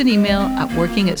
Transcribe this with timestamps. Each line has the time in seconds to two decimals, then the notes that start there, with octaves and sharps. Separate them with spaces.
0.09 G#3
0.39 C4
0.69 A#3
0.99 G3